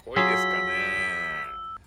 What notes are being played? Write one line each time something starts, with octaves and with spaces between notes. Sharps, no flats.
F#3 F4 G#4 E6 B6